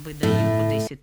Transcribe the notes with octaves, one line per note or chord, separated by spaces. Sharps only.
A2